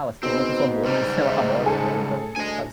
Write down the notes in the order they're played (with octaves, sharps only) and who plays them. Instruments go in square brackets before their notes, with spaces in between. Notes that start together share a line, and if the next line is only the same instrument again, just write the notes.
[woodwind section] G#2 [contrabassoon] B2 [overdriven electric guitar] C4
[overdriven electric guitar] C#2 G3
[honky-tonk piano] E5
[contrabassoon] C#3 [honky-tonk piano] G#4 A4
[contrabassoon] D2 [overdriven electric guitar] D#5 G#5